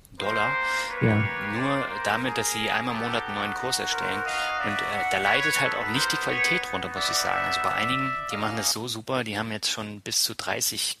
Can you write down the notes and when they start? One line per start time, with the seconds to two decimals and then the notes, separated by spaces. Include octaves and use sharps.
0.20 A#3 D4 G4 A#4 C5
0.87 B4 C#5
1.55 C5 D5
1.89 A#4 C5
2.23 G#4 A#4
2.90 B3 D#4 F#4 G4 A4
3.92 A#4 C5
4.25 D#5 F5
4.59 D5 E5
4.93 E5 F#5
5.27 B4 C#5
5.61 B3 D#4 F#4 A4 B4
5.94 A#4 C5
6.28 B4 C#5
6.95 D5 E5
7.29 D5 E5
7.63 D5 E5
8.30 A#3 C#4 F#4 D#5 F5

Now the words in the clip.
Dollar. Ja. Ähm, nur damit, dass sie einmal im Monat einen neuen Kurs erstellen. Und äh, da leidet halt auch nicht die Qualität runter, muss ich sagen. Also bei einigen, die machen das so super, die haben jetzt schon bis zu 30